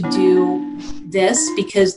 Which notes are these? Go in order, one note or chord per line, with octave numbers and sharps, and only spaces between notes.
F#3 B3 D4 E4
D4
D#4
D4
D#4
F4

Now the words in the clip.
do this because